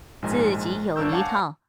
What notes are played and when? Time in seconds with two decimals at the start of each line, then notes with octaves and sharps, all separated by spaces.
0.22 A#1 G#2 D#3 G#3 D#5 G#5
0.96 G1 D4 A#4 E6 G6
1.12 C#5 F5 F#5 G#5 A5 D6